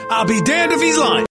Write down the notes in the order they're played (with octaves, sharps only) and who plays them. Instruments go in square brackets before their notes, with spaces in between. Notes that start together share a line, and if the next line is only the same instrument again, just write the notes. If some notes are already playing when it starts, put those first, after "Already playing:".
Already playing: [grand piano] A2 [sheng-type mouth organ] C5
[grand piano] F3 A3
[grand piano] A2 [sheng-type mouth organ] A#4
[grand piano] F3 A3